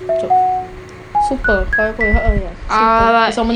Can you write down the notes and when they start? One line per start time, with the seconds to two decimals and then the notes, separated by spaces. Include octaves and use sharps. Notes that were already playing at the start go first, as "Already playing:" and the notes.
Already playing: F#4
0.09 E5
0.30 F#5
1.15 G#5
1.44 F#6
1.73 G#6
2.01 B6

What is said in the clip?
Cuk? supel kayak kowe heeh ya Ah, supel.